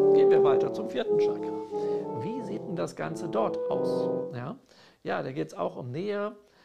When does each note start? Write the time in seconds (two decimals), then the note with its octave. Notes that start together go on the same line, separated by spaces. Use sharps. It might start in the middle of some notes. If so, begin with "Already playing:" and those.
Already playing: D2 D3 F#3 G4
0.38 A2 F#3
1.04 G#2 F3 G#4
1.38 A4
1.69 G2 D#3 F#3 G#4
2.03 A4
2.36 F2 C3 E3
3.02 A2 F3
3.35 B4
3.67 F2 C3 D#3 F#3